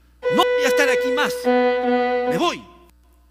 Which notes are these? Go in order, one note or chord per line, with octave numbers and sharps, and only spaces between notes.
B4
B3
B3